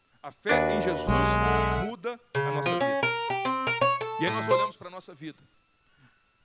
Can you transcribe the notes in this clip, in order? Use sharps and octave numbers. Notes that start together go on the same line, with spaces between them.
D#2 D4 F#4 B4
B1 G#3 C#4 G4 C#5
D3 E5 F#5
C#3
F3
C#4
A#4
G4
C4
A#4
C#5
A4
A2
C5